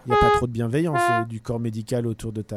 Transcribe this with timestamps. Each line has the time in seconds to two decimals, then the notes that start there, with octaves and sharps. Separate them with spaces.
0.11 G#4
0.94 F4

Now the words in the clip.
Il n'y a pas trop de bienveillance euh, du corps médical autour de ta.